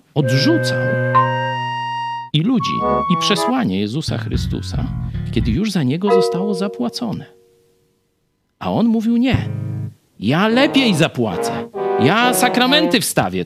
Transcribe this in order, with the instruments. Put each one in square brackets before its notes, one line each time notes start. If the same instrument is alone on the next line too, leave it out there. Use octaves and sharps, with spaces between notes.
[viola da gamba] B2 [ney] C5
[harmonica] A#5 [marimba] C6
[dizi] C#6
[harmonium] D2 G#3 B3
E3
[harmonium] E4 G#4 [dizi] D5
[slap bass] A2
B1 F2 G#2 F3
F#2
E1 A1
D1 F3
A#1 E2 C#3
[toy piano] F#4 A#4 F5 B5
[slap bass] G#2 C3 D#3 G3
[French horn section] F2 A2 D#3
A#2 C#3 G#3 A#3
G3 G#3 B3 F#4 G4
D#3 E3 F#3
F3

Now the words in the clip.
odrzucał i ludzi, i przesłanie Jezusa Chrystusa, kiedy już za niego zostało zapłacone. A on mówił nie. Ja lepiej zapłacę. Ja sakramenty wstawię